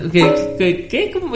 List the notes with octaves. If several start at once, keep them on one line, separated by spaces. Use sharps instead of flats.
C#4 D#4 G#4 C#5 D5